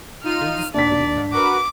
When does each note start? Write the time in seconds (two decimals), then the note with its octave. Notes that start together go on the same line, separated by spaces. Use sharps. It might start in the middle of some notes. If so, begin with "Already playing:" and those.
0.24 D#4 F4 F6 D#7
0.74 D#2 D4 D5 B6
1.32 F#4 A#4 B4 D6